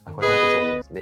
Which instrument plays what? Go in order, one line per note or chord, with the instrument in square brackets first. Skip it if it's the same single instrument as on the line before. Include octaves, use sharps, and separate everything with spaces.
[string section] B3 B4 [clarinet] G#4 [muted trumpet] D#5